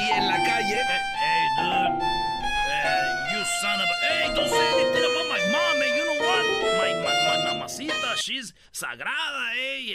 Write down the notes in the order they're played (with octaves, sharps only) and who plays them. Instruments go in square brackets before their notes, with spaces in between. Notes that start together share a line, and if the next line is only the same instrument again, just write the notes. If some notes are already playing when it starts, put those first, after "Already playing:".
Already playing: [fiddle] F#5
[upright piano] A5
G#5
[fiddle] G5 [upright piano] A5
[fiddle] G5
A5
[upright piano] G#5
G5
F5
[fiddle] A5
G#5
[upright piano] E5 [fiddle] F#5
[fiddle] F5
[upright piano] D#5
D#5
D5
[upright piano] A#4 [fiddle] D#5
[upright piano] C5
[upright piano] B4 [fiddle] D#5
[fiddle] D5
[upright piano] A#4 [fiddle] D#5
[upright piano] A4
G4
[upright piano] A4 [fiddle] E5
[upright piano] D5
[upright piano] D5 [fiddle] F5
[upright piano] D#5
[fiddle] D#5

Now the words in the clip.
y en la calle. Hey, dude. Uh, you son of a... Hey, don't say anything about my mom, man. You know what? My, my, my mamacita, she's sagrada, eh?